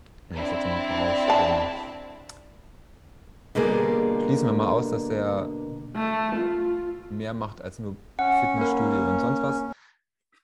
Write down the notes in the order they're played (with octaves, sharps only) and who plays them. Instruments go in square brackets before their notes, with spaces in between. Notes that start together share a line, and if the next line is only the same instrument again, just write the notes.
[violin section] C4 D4 E4
[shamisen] D5 A5
[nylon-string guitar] B2 D3 G3 A#3 G#4
[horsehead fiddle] A3
F4
[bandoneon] C#4 [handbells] F#5
[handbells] A#3 A#4